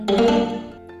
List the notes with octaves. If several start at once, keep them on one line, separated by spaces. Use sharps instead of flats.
G3
A#3
D4